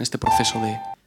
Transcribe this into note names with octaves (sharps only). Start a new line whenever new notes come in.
A5
G5